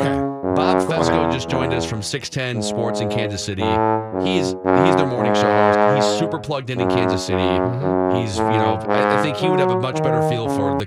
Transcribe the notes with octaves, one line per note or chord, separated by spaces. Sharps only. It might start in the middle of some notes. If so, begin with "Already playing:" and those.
Already playing: C#3
F#2
E2
E2
G#2
A2
F#2
F#2
G#2
F#2
F#2
F#2
A2
G#2
F#3
D#3
C#3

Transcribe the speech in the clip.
Okay. Bob Fescoe just joined us from 610 Sports in Kansas City. He's he's their morning show host. He's super plugged in in Kansas City. Mm-hmm. He's you know I, I think he would have a much better feel for the